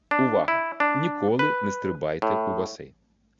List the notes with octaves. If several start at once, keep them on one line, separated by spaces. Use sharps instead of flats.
D4
E4
D4
B4
A2